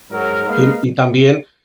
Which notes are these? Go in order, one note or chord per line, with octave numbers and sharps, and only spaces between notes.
G#2 F#3 A#4
G#3 A#3 A#4 B4 D#5 F5